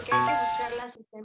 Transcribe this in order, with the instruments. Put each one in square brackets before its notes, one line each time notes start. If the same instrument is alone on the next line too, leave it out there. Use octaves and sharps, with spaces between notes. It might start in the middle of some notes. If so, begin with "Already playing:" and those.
[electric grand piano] B2 C#6 G#6 [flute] A5
[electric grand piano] F5